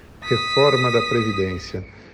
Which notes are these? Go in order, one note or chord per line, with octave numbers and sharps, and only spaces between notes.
D#6 B6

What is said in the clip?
reforma da Previdência.